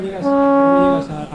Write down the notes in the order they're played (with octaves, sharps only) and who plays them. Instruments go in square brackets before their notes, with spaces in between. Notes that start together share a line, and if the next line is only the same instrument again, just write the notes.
[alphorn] C#4